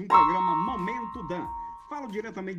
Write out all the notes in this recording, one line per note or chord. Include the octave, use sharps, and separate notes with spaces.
A#5 C6 C#6 E6